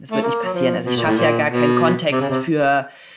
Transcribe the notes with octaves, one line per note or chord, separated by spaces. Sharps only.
A3
A#3
F#3
F3
B2
A#2
A2
A#2
B2
C3
C#3
C3